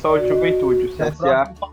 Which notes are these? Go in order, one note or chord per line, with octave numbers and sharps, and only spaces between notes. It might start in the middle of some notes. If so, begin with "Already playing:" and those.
D5
F#4
D#5
F#4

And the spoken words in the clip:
só o Juventude. O CSA.